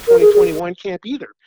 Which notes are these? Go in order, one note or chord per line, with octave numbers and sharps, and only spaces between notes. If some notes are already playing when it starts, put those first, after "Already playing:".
A#4
G#4
G#4